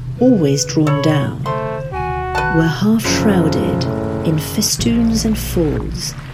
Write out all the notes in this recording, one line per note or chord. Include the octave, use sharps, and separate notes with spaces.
C#3 B4
A4 C#5 B5
A3 C5 C6
D2 F#4 G#5
B1 B4 A5 F#6
F#1 F3
A2
A#1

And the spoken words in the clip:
always drawn down, were half shrouded in festoons and folds